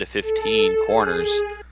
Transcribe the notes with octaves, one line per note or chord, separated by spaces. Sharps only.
A4
G#4